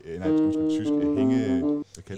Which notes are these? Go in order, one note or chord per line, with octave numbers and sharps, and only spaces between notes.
D#3
D#3
D3
D3
C3
C3
D3